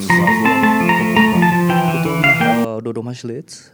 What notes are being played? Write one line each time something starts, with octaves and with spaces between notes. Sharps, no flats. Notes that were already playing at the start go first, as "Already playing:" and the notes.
F3 A#5
A3 A#5
C4 A5
A3 A5
F3
A#5
A3
A3 A#5
F3
A5
F3
E3 G5
E3
E3
E3 F5
A#3 G5